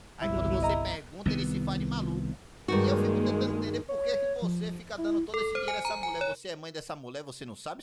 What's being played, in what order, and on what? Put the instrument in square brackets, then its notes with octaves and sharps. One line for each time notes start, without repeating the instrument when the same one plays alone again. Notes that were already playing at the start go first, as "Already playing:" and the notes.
[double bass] G1 C2 [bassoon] E4
[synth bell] D#5 A#5
[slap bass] C2 D#3 B3
[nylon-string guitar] G2 D#3 F#4 [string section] G#3 A#3
[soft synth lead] C#5
F3
E4
[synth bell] A4
C5
G#5
A#5
G#5
C#5